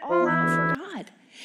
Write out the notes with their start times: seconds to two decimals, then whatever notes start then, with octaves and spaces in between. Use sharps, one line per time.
0.09 F3 F4
0.17 B3
0.25 E3 E4
0.41 D2